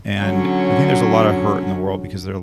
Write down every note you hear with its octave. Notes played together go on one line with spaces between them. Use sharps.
D3 F#3 C#4